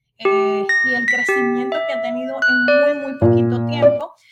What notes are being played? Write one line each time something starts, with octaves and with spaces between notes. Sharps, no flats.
G4
A#6
B6
G4
E5
F#6
D5
A#2
D5